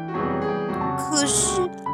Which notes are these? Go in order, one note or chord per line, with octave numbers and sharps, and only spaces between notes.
F#4
F2 C3 F#3 G#4
G#4
F2 C3 F#3 F#4
C2 A#2 G#3 G#4
F#4